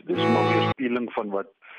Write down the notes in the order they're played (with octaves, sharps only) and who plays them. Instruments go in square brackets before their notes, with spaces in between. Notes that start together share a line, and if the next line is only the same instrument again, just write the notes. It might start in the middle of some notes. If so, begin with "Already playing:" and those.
[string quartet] A2 E3 F#4